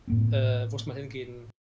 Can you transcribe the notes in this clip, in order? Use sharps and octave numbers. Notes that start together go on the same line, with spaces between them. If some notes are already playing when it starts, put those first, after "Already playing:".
A2 A#3 C4